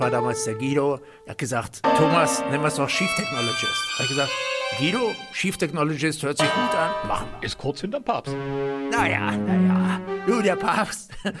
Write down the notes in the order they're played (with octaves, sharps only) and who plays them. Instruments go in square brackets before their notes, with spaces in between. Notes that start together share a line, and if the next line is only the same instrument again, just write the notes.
[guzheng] A4
[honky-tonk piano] A#3 C4 C#4 D5 D#5 A5
[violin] E5 C#6
D6 G6
D#6 F#6
C5 C#5
G5
[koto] G4 A4 [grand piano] D#5 D#6 G6 [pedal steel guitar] B5
[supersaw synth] C#3
G#2
F#3
G4